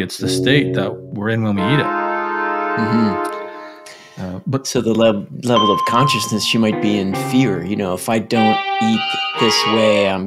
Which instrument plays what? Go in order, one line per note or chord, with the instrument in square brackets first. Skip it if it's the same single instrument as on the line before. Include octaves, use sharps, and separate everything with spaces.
[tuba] F#2 [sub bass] C3
[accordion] G#3 D#4 F4 A4
[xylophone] C6
[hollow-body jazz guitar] A#2
D#3 B3 F4
C#3 C4 G4
[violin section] G4 G5
G5 D#6 F6 F#6
G#4 A#4 B5 C#6
D5